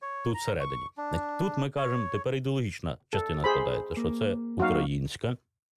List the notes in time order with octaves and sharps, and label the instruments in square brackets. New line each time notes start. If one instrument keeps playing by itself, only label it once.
[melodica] C#5
A#5
C#6
D4
C#5
[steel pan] A4
G#4 C5 B5
[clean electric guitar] A#3
[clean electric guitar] F#3 A#3 D#4 [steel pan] F#4 F5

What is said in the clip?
тут всередині. Значить, Тут ми кажемо, тепер ідеологічна частина складається, що це українська.